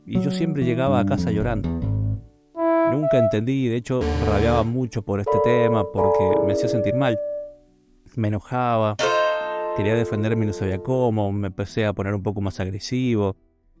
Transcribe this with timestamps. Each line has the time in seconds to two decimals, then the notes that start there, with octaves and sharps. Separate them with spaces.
0.15 F#3
0.62 E3
0.87 G2
1.18 F2
1.40 F#1
1.64 E2
1.82 G#1
2.57 E4
3.03 E5
4.01 D#2 D3
5.26 A4 A#4 C#5 D5 F5 B5
5.97 A4 D5 F5 G#5 A#5 B5
6.29 C#4 D#4 E4 G#4 A#4 D5
6.75 D5
8.99 D#4 F4 A4 C5